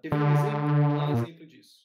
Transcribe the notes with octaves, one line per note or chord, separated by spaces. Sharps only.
D3
A#2